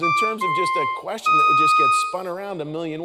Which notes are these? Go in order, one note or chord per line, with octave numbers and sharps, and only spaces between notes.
D6
C6
D#6